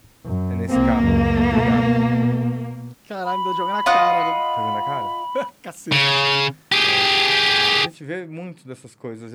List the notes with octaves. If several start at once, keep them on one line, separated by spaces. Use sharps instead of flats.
F#2
C2 A#3 C4
C#2 F#2
B2
B5
F4 D#5 F#5
C#3
G4 G#4